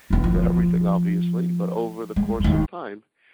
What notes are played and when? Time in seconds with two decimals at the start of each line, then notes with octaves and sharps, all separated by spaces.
0.10 E1 B3
0.24 F3
2.16 G#3
2.40 E1 D#2